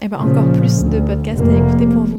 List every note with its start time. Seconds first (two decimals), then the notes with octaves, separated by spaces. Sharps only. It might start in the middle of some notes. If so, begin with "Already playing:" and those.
0.18 A#2 C#3 F3
0.77 D2
1.38 F1 A#3